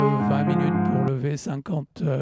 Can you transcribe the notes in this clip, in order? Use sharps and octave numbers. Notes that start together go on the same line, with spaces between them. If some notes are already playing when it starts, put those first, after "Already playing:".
Already playing: G#3 C6
G#2
F3
G#2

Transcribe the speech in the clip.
20 minutes pour lever 50